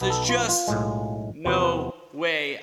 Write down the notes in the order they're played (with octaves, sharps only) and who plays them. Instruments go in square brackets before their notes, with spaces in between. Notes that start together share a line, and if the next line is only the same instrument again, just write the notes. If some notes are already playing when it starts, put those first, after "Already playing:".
Already playing: [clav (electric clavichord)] B1 B2 B3
A4
F4
F4
B1 A2 G#3
E2 C3 F3 B3 C5
B4